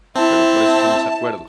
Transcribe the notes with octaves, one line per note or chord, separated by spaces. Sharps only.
C4 E4 E5 A5